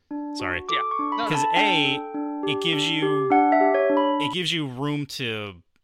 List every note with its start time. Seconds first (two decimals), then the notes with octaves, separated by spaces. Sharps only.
0.11 D4
0.40 F#4
0.69 A4 D6
0.91 C#6
0.99 D4
1.12 B5
1.27 A4
1.35 A5
1.56 D4 G5
1.85 A4
2.14 D4
2.43 G4
2.73 D4
3.02 G4
3.30 D4 F#5
3.52 E5
3.61 G4
3.74 C#5
3.90 D4
3.97 B5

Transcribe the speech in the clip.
Sorry, yeah, no, no. because a it gives you it gives you room to